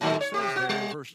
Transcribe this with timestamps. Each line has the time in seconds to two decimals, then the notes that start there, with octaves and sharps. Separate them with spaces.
0.01 A2 D#3 A3
0.21 C#5
0.34 C3 G4
0.56 F#4
0.69 G3